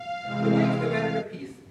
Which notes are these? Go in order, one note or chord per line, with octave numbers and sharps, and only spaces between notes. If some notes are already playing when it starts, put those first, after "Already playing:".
Already playing: F5
C3 E3 G#3 C4
F5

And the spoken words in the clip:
The Whigs demanded a peace